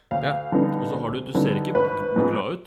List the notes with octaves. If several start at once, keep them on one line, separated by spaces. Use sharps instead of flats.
D2 F5
D3 G3 B3 D#4
D2
D3 G3 B3 D#4
G#1 B4
G#2 F3 G#3 B3